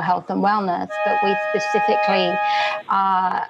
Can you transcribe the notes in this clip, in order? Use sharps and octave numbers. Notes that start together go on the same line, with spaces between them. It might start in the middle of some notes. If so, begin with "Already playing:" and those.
D#5 G#5